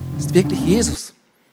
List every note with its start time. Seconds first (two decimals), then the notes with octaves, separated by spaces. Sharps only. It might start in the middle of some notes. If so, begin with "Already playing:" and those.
Already playing: F1
0.13 D3
0.36 F1
0.45 D4
0.53 C4
0.60 D#2 A#3 D4